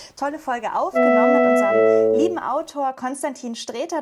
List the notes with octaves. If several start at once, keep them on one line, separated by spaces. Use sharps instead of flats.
B3 E5
A2